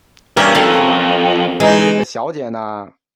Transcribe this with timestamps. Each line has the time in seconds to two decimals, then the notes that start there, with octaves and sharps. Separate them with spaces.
0.37 G2 C#4 G4 A#4 E5
0.55 F2 A4 F5
1.60 E3 G#3 D#4